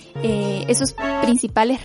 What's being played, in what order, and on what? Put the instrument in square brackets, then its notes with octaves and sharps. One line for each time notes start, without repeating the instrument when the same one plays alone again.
[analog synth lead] C#3 [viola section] A#4
[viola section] C#4 C#5 E5 [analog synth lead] A5